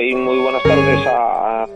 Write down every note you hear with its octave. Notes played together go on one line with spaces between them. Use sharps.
C#5
G1 D3 C#4 G#4 A#4 G#5